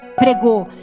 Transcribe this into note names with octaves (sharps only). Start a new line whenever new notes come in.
F#5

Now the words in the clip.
pregou.